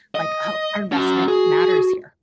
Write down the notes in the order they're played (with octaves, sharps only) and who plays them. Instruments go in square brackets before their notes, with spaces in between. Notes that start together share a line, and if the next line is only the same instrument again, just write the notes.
[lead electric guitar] D#5
C#4 F#4
[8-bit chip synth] F#4 [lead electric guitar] G#4